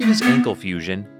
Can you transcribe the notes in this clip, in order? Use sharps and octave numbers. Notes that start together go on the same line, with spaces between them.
A3
B3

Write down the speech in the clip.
of his ankle fusion,